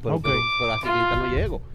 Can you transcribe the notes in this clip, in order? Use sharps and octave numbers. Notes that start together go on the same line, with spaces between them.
D6
F4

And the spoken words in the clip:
pero, pero, pero a ciclista no llego.